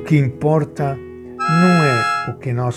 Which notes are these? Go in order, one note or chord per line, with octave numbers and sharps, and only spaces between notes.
F5 G#5 E6